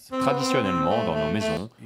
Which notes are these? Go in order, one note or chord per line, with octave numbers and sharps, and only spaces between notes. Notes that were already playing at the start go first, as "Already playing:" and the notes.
C4
B3
C4
C4
A3
A3
A3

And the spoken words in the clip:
traditionnellement, dans nos maisons,